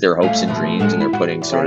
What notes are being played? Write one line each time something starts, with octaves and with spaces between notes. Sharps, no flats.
A3 C#4 F4
B2 F3 A3
G#3 F#4 A4
E4
F#4
E2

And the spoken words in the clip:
their hopes and dreams and they're putting sort right.